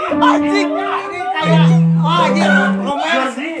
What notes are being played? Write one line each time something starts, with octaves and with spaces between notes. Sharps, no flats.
D4
G4
E3
G3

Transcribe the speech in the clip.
anjing. Ini kayak oh anjir romance.